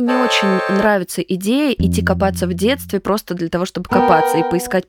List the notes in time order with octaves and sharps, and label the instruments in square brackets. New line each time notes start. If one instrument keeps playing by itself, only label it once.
[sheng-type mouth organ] A4 C5 C#5 D#5 G5 A5
[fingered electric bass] F2
[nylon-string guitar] B3 [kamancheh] A#4 G5